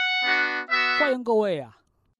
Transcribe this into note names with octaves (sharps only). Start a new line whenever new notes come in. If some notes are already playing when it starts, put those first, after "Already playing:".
Already playing: F#5
B3 D4 F#4
B3 F#4 E5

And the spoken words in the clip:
欢迎各位啊，